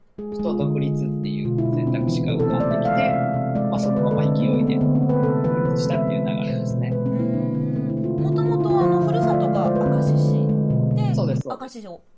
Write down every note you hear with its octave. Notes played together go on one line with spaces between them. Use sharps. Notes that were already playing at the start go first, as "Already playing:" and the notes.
G#3 G#4
G#4
G#3
F4
D3
D3
G#3
G#3
B2 F4
E4
B2
D4
C3 C4
B3
E3
C4
C3 A4
A4
A3 C5
D5
G#3 E5
F5
G#3
E5
C3
C3
G#3 D5
G#3
D5
D3 B4
A4
D3
C4
A3 B3
B3
A3
C4
D3 B3
C4
D3
B4
C3 A4
E3 B4
C3 C5
G#3
E5
G#3
G#3
B2 C5
B2
G#3 B4
C4
G#3
E4
D3 D4
D3 C4
A3 C4
E4
A3
F4
D3 E4
F4
D3
F4
D3 E4
F4
F3 C5
D3 E5
F5
A3 E5
D5
G#3 F5
D5
G#3 C5
B4
D3 C4
D3
G#3
G#3
B2
B2
G#3